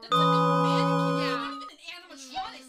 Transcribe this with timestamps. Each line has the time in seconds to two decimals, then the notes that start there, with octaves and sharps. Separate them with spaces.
0.12 E3 C#4 B4 C6 D#6